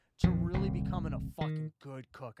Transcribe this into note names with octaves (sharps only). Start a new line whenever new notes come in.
A#1 F2 D#3 F3
D#1 C2
D#3